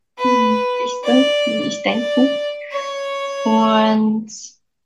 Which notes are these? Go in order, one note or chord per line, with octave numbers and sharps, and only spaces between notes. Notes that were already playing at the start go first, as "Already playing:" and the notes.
B4
D5
D5
C#5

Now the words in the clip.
Mhm. die ich bin, die ich denken. Und